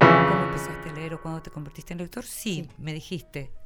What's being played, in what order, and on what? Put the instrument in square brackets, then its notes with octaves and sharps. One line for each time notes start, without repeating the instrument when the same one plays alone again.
[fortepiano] F2 C#3 E3